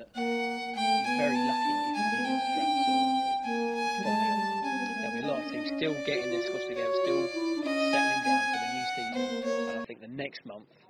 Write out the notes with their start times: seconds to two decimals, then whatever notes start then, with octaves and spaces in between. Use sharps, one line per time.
0.15 A#3 F#5
0.75 A3 G5
1.05 B3 G#5
1.34 A5
1.65 D4
1.95 G#3 G#5
2.03 A3
2.10 A#3
2.17 B3
2.25 C4 G5
2.55 D#4
2.60 C#4
2.65 D4
2.74 C#4
2.85 C4
3.44 A#3 G#5
3.75 G#5
3.97 G3
4.04 G#3 A5
4.17 A3
4.26 G#3
4.35 G3
4.63 C#4 G#5
4.71 C4
4.78 B3
4.87 A#3
4.95 A3
5.09 A#3
5.24 C#4 D#5
5.34 D4
5.44 C#4
5.54 D4
5.64 C#4
5.84 D5
6.14 F#4
6.29 F4
6.44 F#4
6.74 C#5
6.92 F#4
7.04 F4 D5
7.34 E4
7.56 D4
7.64 C#4 D#5
7.93 G#5
8.24 C4 G#5
8.53 F#5
9.09 A#3
9.14 B3 C5
9.29 A#3
9.43 A#3 C#5